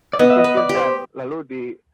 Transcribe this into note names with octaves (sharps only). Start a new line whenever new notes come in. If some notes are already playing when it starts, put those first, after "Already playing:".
D5
B3 D#5
E5
D#5
B4
D5
G4
C5